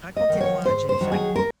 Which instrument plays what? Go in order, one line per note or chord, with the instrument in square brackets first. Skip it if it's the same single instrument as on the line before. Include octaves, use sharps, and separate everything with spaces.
[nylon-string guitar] D#5
D#3 F#3
C#5
G#2 C5
C5
D#3 F#3
G#4
A#4